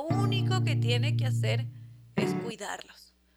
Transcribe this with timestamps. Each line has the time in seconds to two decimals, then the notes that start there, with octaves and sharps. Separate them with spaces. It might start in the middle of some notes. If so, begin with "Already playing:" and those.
0.10 A#2 D3
2.18 G3
2.22 D3 F#3